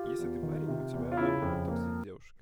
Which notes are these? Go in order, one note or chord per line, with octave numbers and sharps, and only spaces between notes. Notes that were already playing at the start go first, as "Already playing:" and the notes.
Already playing: F4 G4
E2
D#3
C3
E2
F4
C#3 E4
F2
A#3